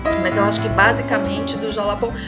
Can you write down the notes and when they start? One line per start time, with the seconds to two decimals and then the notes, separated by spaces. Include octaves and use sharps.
0.05 E4 D#5
0.32 A2
0.58 A2
0.84 C#4
1.11 C#4
1.37 C#4